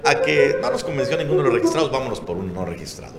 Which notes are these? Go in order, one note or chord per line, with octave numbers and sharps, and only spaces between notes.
A#4
C5
B4
C5
C5
C#5
C5
F#4
F4
E4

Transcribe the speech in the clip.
a que no nos convenció ninguno de los registrados, vámonos por uno no registrado.